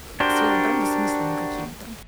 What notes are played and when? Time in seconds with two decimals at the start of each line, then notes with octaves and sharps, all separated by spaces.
0.20 D4 F#4 G4 A#4 C5